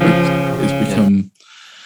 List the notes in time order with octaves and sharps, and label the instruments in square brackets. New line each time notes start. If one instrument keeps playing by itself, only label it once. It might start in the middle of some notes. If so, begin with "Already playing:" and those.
Already playing: [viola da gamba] C#3 F3
C#3